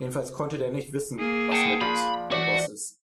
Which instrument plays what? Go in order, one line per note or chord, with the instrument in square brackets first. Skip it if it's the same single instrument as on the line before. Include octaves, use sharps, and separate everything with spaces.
[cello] A#3 G#4
[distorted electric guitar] F#5 A5 [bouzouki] G5
[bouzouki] F3 D4 [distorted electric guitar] B5
[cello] E3 [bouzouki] A3 D5 [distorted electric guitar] F#4 F#5